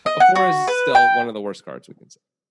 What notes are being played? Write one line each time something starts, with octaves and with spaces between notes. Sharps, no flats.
D#5
F#5
F#4
B4
G5